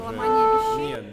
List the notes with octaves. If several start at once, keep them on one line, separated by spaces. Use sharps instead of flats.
A4